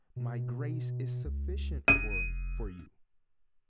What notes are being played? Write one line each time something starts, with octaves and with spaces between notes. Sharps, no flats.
B2
C#2
F1 D#7